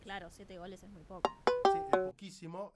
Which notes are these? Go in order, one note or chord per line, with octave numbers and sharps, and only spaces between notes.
A#5
B4
G4
F#3